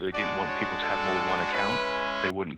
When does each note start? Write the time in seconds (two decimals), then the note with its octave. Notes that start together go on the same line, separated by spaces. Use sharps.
0.13 G#3 D4 F#4 D5
0.48 C#5
0.83 A4
1.53 G#3 C#4 E4 B4